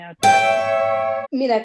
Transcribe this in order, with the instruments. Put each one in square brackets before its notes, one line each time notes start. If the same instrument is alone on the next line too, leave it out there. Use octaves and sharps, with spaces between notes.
[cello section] C#5 [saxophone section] E5 [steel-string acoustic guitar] G5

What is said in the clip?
acaso. Mira,